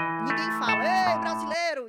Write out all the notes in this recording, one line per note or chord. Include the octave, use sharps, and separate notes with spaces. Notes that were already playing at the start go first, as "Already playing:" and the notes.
Already playing: E3 D#5
A3
A2 A4
A2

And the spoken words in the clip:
ninguém fala, ei, brasileiro!